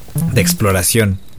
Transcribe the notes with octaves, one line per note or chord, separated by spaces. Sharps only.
D3
E3
A2
C3
F3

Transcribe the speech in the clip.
de exploración